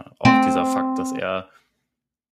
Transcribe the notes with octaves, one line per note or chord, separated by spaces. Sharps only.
C4